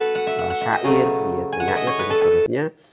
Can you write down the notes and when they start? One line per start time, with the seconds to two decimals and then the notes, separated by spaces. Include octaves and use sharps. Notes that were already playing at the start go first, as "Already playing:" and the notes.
Already playing: A3 F#4 A4 B4
0.15 F#5
0.27 E5
0.38 F#5
0.50 F#5
0.61 E5
0.73 D#5
0.84 C#3 F#3 A3
1.52 G#5
1.60 F#5
1.68 E5
1.76 D#5
1.87 C#5
1.99 B4
2.10 A4
2.22 A4